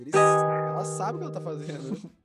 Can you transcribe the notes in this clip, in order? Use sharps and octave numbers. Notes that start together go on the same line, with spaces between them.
D#3 G4 B4 D#5 G#5